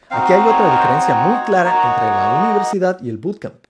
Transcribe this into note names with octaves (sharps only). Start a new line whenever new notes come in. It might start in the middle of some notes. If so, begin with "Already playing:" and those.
C4 D#4 F#4 F5
C#5
A#4
C5
C#5
A#3 D#4 F#4
D#5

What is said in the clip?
Aquí hay otra diferencia muy clara entre la universidad y el bootcamp.